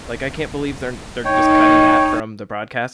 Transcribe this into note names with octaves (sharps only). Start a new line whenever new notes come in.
D#4 C#5 G5